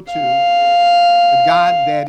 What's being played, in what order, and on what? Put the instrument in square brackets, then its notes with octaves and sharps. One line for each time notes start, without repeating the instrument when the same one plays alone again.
[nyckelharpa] F5